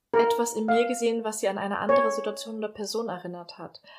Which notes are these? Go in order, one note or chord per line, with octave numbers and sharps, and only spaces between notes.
A#4
F5
C#5